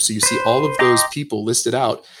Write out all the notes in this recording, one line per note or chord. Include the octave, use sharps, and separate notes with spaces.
B4 C5
D#5 G5 A#5 C6 D6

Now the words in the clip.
So you see all of those people listed out,